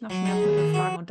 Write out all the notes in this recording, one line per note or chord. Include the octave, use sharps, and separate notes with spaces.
F#3
D#4 G#4
D#2
D#3
F#4